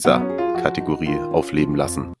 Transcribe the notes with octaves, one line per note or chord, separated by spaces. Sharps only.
F#3 B3
C#4
G#4
F4
F3 F#4
D#4
D#3 F4
C#4
F3
F2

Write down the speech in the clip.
Sorpresa-Kategorie aufleben lassen.